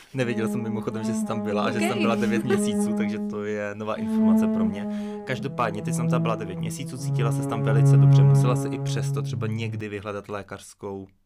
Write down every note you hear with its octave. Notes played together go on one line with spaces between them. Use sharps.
G#3
A3
G#3
G#3
A3
G#3
E3
C#3
A2